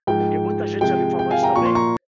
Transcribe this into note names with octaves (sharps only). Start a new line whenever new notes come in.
G#2 F3 G#3 G5
C3 F3 G#3 G5
G5
F5 G#5
G5 A#5
A#2 F3 A#3 C#6
C6
A#5 C#6